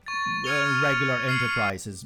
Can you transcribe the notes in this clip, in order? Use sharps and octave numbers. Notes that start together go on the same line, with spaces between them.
C#6 A6
F6 G#6 C#7 D#7 F7 G7
F6 C7 C#7 D#7 F#7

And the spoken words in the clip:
uh, regular enterprises.